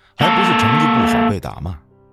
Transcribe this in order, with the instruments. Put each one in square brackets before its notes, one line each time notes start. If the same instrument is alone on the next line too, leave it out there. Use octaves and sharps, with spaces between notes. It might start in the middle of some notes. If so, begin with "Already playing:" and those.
[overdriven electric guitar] A#3 A4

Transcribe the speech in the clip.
还不是成绩不好被打骂，